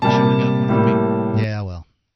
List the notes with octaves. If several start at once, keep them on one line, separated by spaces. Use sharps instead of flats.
C3 G3 A#3 A5
A2 G3 A#3